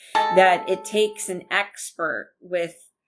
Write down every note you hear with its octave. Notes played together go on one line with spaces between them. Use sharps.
G#3 A4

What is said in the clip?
that it takes an expert with